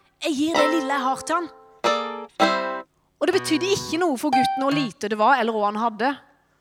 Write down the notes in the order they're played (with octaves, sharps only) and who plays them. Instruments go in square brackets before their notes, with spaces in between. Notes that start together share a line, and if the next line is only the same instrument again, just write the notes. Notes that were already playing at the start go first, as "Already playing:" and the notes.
[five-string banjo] C4 A4 A#5 B5
A#3 G#4 A4 D5
G3 C4 E4 B4 C5
[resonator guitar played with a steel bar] B2
G5
D#3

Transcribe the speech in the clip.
Jeg gir det lille jeg har, til han. Og det betydde ikke noe for gutten hvor lite det var, eller hva han hadde.